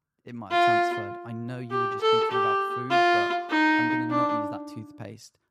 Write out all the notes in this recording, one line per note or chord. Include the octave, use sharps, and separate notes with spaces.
F4
G4
A4
G4
F4
D#4
D4